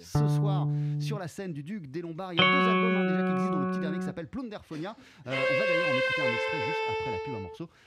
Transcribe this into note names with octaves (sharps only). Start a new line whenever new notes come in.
D3
F#3 C#5
C5 C#5
A4